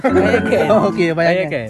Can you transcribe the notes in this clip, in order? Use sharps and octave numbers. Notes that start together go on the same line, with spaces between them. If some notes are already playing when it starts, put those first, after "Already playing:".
F#2 E6
F#3 F#6
G6
A3
F#6
A2 G5
A5
A2 B5
C6
E3 D6